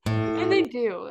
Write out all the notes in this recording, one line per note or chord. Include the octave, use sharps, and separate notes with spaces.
A2